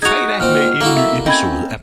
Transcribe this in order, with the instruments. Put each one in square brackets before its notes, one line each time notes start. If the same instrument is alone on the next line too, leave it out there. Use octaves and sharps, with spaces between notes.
[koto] D#4 F#4 [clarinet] G#4 [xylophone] G#6 F7
[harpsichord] A#2 C4 [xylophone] F#5 [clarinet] F6
[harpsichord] A3 E4 F#4 [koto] A#3
[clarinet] E5
[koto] C4 [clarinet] C#4 [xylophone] D#5 B5 G#6